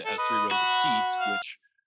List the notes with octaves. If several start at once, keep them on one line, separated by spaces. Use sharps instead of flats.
A4 A5
B4 D#5
F#4 B5
F5 F6